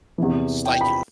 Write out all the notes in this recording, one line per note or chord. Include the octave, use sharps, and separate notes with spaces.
E2 C3 E3
G5
B5